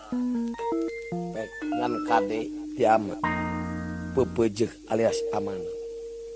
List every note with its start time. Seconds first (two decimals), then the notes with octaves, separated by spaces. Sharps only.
0.12 B3
0.35 A#3
0.54 A#5
0.72 E4
0.88 C7
1.12 F3
1.36 A6
1.72 F5
1.86 E6
2.08 B4
3.23 F2 A#3 D#4 A#5